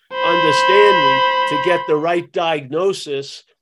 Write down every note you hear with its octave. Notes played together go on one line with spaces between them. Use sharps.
C5 B5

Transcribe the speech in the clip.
understanding to get the right diagnosis